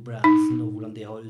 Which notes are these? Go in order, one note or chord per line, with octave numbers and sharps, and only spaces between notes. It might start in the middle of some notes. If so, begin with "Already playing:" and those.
D#4